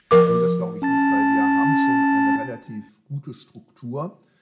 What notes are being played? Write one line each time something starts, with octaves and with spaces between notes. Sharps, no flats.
F3 A#4 D6
C#4 A5 A6